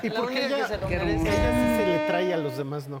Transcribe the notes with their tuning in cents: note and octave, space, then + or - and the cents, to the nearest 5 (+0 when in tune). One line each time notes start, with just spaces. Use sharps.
D#4 -35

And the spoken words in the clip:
¿Y la por qué única ella, que se lo merece. ella sí se le trae a los demás, no?